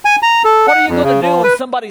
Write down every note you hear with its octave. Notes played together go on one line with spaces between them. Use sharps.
G#5
A#5
A4
F#5
F2
C#3
F3
B4